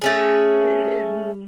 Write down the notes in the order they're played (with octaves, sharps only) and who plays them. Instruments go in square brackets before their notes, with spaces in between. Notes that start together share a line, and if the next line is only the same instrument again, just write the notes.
[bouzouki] A3 C#4 G#4